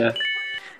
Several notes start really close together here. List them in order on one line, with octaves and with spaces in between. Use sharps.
F#7 A6 C#7